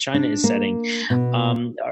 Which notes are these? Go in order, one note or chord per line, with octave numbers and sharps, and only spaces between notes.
D4
A#3
B2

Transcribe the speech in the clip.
China is setting, um,